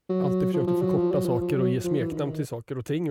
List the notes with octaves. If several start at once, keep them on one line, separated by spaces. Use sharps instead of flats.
F#3
F3
F3
F#3
F3
F#3
F3
F3
F#3
F3
E3
D#3